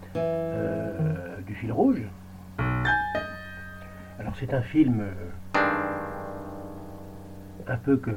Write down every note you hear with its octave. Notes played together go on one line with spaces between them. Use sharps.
E3
D#3
B1
G#5 G6 A6
D#5
G2 D#3 G#3 C4 D4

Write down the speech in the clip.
euh, du fil rouge. Alors c'est un film euh, un peu